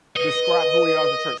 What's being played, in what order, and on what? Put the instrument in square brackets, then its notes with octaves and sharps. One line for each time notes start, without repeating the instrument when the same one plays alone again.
[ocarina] B4 [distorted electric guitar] D#5